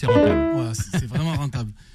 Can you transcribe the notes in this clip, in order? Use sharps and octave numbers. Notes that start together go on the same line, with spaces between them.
B4
D4
G#3
E4